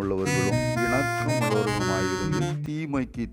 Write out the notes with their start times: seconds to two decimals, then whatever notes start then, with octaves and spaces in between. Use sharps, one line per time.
0.25 D3 B3
0.34 B2
0.44 A#2
0.51 B2 D#4
0.76 A#2 F4
1.20 A#2
1.28 B2 D#4
1.41 D4
1.50 G#3
1.54 A#3
1.67 G#3
1.80 F#3
2.24 D#3
2.31 D3 F#3
2.40 F3